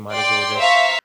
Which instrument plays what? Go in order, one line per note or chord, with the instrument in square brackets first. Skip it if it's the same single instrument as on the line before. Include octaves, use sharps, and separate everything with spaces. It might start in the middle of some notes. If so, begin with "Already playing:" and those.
[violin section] D5 G5 C6
C5 E5 F5 A#5 C#6 B6